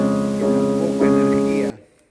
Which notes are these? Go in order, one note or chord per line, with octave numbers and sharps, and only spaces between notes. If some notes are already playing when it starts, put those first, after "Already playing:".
Already playing: F2 C#3 G#3 C#4 G#4
F2 C#3 G#3 C#4 G#4
F2 C#3 G#3 C#4 G#4